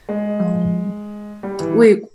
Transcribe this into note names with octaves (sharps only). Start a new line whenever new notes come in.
G#3
G3
E3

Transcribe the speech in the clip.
嗯，为